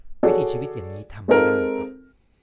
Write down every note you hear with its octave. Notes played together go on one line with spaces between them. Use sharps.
F#4 G#4 A4 C#5 D5
G#3 C4 D#4 F4 A4 A#4